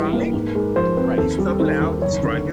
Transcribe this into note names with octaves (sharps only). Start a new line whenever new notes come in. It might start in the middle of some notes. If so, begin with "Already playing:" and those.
Already playing: G#2 E3 G3 B4
A#3
G#2
G#3
F3 C5
C4 B4
D#2 A4
G3
D#3 C5
D#2
F#1 C#5
D3